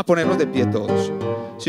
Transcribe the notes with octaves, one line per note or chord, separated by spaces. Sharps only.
E3 G3 C4
G#2
D#3 G3
A#2